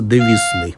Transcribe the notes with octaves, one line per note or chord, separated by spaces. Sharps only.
F5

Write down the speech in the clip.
до весны.